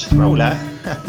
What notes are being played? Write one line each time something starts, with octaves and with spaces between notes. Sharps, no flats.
D3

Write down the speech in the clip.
Raúl. ¿ah?